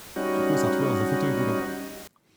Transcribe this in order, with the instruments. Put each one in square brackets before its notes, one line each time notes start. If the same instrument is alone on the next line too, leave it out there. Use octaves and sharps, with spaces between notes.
[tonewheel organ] G3 C#4 D#4 F#4